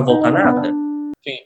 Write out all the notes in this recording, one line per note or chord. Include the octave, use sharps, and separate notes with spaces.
D#4
D#4
D4
B3
D4